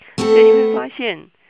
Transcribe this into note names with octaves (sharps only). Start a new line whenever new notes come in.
A3 B3 C4 G#4 A4